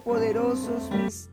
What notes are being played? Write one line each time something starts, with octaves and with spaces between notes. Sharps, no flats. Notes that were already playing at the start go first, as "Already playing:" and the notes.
A1 G2 G3 C4
C4
A3
G3 G4